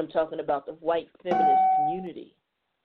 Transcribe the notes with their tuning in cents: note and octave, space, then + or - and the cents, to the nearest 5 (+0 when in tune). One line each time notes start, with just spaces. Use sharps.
F#5 +35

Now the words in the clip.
I'm talking about the white feminist community